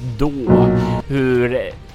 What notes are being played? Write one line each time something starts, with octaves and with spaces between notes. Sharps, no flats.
B1 A#2 F#3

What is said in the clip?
då hur